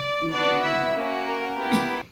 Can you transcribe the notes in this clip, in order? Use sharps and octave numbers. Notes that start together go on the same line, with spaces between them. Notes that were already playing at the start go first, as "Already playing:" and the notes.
Already playing: D5
B3 D4 F#4 D5
E4 E5
A#3 C#4 F#4
A#4
B3 E4 G4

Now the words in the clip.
in die EWG.